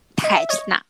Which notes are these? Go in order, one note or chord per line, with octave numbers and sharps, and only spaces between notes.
D#5
E5
C#5 D#5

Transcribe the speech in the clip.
дахиад ажиллана.